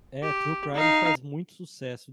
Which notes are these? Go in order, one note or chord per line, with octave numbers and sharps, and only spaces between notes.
G4
D#4 F5